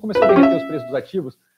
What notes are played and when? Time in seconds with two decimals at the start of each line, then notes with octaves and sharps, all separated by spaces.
0.15 B4
0.22 E5
0.29 G4
0.36 C#4
0.43 E5